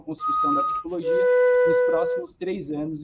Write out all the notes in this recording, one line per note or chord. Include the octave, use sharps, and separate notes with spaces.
D#6
B4